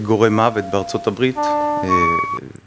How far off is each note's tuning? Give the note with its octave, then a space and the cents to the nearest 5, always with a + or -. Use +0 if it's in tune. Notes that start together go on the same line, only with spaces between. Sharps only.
F5 -25
D4 +15
C#6 +30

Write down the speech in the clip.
גורם מוות בארצות הברית,